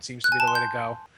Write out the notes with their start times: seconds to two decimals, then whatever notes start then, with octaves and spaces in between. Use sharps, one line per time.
0.24 F#6
0.32 G#5
0.40 A5
0.48 C6
0.55 G6